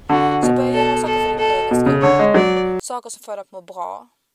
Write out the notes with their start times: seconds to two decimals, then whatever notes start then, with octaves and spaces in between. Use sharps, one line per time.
0.09 D3 F#4
0.43 B2
0.74 A4
1.06 A4
1.38 A4
1.71 B2
1.86 C#3
2.02 D3 C#5
2.19 G#3
2.34 F#3 D5